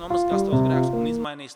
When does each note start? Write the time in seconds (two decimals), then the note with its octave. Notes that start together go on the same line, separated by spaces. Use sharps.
0.10 F4
0.31 G3
0.52 C3
0.73 F4
0.93 A#3